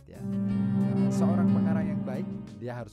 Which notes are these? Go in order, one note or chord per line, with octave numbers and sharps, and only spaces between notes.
A2 C3 G3